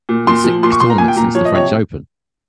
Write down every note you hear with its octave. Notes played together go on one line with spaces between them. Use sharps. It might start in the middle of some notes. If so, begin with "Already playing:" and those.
A#2
A#2 C6
F3
A#2 C6
C#6
A#2 C6
A#5
A#2 G#5
G5
A#2 A#5
F3 C#5
D#5
C3 C#5